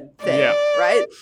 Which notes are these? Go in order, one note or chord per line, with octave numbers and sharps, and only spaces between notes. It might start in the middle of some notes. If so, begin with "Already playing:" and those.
D5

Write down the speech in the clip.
thing, Yeah. right?